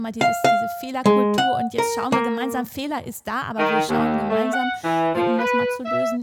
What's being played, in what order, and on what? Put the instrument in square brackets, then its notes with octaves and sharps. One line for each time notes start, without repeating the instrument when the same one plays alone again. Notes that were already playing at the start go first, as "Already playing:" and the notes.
[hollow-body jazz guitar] F5
F5
G#3
F#5
A#4
A#3
[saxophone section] D#3
D#2
A3
F#5
E3
F3
B4
E5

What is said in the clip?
mal, dieses, diese Fehlerkultur und jetzt schauen wir gemeinsam, Fehler ist da, aber wir schauen gemeinsam, äh, um das mal zu lösen.